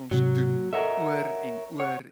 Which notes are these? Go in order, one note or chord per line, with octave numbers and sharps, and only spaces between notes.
G#2 C3 F#3
A4 A#4 C#5 D#5 E5 F#5
C#5 F#5